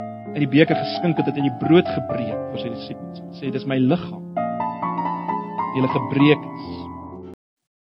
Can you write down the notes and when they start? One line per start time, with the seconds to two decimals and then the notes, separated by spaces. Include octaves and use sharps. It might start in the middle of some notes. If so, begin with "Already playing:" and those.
Already playing: A2 D#5 F5
0.26 G#3
0.67 F5
0.71 G#3 E5 F#5
0.95 F5 G5
1.17 E3 F#5 G#5
1.40 F#5 G#5
1.63 F#2 F5 G5
1.85 E5 F#5
2.09 C#3 D5 E5
2.31 C5
2.54 G#3 C5
3.00 F3
3.46 G#3
3.91 F3
4.37 A#2 D#5 F5
4.60 A5 B5
4.82 F3 B5 C#6
4.98 A#5
5.05 A5 B5
5.28 G#3 A5 B5
5.58 A#5 C6
5.75 C3
5.82 C6
5.89 B5 C#6
6.19 E3 B5 C#6
6.65 F2
7.11 F#3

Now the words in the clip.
uit die beker geskink het, het hy die brood gebreek vir sy disippels. Gesê dis my liggaam. Dit hulle gebreek is